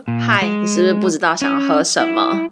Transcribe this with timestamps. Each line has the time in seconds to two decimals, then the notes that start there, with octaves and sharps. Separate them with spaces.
0.08 A#2
0.42 G#3
1.42 C#4
2.00 E4